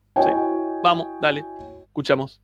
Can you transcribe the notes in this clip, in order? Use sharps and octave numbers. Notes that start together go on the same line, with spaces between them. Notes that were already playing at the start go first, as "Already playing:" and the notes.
E4 F#4 C#5 D#5 G5 G#5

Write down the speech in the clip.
Sí. Vamos, dale. Escuchamos.